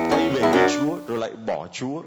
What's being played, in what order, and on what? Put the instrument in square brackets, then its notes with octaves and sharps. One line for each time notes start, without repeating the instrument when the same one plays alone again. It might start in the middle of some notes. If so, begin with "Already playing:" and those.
Already playing: [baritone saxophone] E2
[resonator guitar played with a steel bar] C#4
[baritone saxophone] E2 [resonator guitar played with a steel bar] E4
[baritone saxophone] F#2 [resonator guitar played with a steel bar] D4